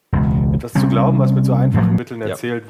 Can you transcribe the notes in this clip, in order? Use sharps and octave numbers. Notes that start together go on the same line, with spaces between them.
E1 C#2
C3 G3 C4 C#4
A2 F3 F#3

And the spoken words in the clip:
etwas zu glauben, was mit so einfachen Mitteln erzählt ja.